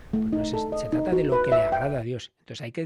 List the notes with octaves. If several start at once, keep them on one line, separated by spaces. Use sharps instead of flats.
A3
D#4
A4
D#5
D#4
F#4
B4
E5
G5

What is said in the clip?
pues no se, se trata de lo que le agrada a Dios, entonces hay que